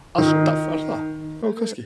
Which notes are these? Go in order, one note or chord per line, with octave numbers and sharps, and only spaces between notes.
D#3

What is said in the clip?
alltaf, er það? já, kannski.